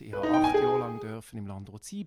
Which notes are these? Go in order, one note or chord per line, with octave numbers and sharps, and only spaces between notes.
B4
D#4
G5
G#5
G#4